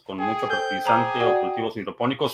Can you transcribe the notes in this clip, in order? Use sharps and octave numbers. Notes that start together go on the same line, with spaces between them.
G#4 G5
A4 C5 G6
G#4 C5 A#5 D6
F#4 D5 F#5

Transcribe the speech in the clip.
con mucho fertilizante o cultivos hidropónicos.